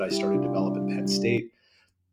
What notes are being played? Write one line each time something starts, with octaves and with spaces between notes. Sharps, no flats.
G3 E4 G4
C3 D4 F4
G3 D4
G3
G3